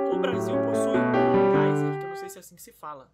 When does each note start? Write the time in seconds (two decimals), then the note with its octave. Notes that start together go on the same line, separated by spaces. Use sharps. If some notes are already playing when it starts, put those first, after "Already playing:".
Already playing: C#4 G4
0.12 F#3
0.32 A2
0.53 C#4
0.73 A3
0.94 B2
1.14 C#4 G4
1.34 G3
1.54 D3